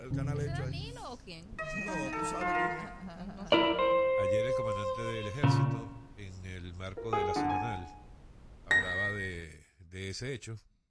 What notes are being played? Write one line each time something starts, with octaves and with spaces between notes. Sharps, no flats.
F#1 C3 D#3 C#4
D#5
D#4
A4
F4
A#4
E4 A#4 D5
C5
A#2 C#3
A#4
G#4
D3
G#5
A#6